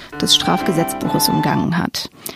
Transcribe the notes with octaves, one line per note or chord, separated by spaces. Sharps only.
D3
G5
G3 C4 E4
G5
D3 A5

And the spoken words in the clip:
des Strafgesetzbuches umgangen hat.